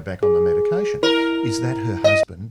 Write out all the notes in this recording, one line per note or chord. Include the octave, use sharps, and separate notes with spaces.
G#4
E4 A#4
D#5